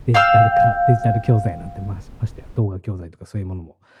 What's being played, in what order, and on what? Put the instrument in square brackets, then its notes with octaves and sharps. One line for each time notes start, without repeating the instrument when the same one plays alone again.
[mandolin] F5 G5 E6 F6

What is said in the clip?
デジタル化、デジタル教材なんてましてや動画教材とかそういうものも